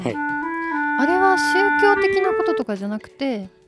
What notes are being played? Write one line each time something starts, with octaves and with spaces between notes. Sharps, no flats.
D4
E4
D4
G4
A4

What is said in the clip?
はい。あれは宗教的なこととかじゃなくて